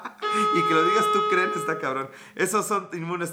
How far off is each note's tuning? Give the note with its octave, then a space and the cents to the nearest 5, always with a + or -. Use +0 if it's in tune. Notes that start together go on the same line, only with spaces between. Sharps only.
G#4 +30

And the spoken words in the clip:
y que lo digas tú, creen, está cabrón. Esos son inmunes.